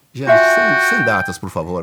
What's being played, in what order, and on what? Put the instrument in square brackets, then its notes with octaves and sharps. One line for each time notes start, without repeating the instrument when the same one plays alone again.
[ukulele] F4 E5 G#5 [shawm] F#4 [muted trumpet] G5